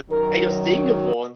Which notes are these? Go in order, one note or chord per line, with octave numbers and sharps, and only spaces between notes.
F#2 D#3 F#3 A#4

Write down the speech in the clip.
eigentlich aus denen geworden?